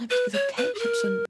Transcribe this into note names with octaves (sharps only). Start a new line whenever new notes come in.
B4
C#5
B4
G#4
A#4